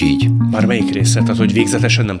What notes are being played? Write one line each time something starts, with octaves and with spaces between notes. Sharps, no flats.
C#4
A#2
A#3
G3
C#4
A#2
A#3
G3
D4
A#2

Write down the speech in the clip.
így. Már melyik része? Tehát, hogy végzetesen nem